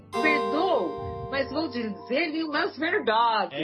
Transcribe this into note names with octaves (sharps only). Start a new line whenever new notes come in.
A#3 G4 C6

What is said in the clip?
Perdoo, mas vou dizer-lhe umas verdades, é.